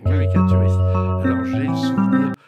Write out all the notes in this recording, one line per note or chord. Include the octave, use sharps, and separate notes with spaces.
F#2
F#2
F#3
F#2
F#2
F#2
F#3
F#2
C4
C4
A2
E3
C4
G3
C4